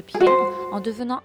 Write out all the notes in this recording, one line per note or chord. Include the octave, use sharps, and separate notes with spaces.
G#4
F#4
C5